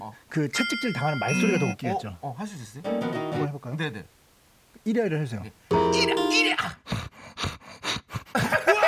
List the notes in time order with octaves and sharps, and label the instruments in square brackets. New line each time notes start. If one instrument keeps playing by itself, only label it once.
[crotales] F6 C7
[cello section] F#3 B3 [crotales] D#7 E7
[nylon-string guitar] G3 A3 A#3 C#4 D#4 A4
D#3 F3 B3 F#4 A#4
D#3 D#4 E4 F#4 D#5
G2 D3 G3 D4 D#4 F#4
[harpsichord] F2 [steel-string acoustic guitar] E4 G4 [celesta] G#4 A#5 [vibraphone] A#4
[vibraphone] D#4 [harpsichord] F4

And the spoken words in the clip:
어, 어. 그 채찍질 당하는 말소리가 더 웃기겠죠. 어, 어, 할수 있어요? 한번 해볼까요? 네네. 이라이라 해주세요. 네. 이랴 이랴.